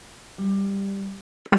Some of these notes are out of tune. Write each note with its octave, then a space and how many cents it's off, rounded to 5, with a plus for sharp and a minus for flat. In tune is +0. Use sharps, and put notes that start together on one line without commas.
G3 +10